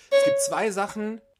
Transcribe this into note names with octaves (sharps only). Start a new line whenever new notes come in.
C#5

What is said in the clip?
Es gibt zwei Sachen,